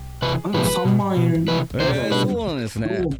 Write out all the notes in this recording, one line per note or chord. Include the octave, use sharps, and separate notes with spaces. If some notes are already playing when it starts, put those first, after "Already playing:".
C3 E3 B4
A2 F3 B4
B2
B2
C3 E3 B4
B2 C5
B2 B4